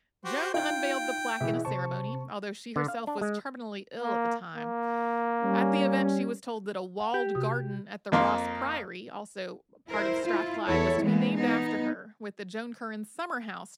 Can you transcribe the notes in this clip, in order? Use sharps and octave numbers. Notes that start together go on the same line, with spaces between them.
F#4 G4 C5
D#4 F4 G5
B2 E3 E4 G#4 E5
C3 C5 A5 C#6
D3
F5
D4
G#3
A#3
A#3
G3 C#4
F#5
G4
C3 F#4 D#6
F2 A#3 C6
E4 A#4 C5
E4 F4
E2 E4 A4 C#5
E3 G#3 A#3 B3
B3 D#4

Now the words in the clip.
Joan unveiled the plaque in a ceremony, although she herself was terminally ill at the time. At the event, she was told that a walled garden at the Ross Priory, also part of Strathclyde, was to be named after her, with the Joan Curran summer house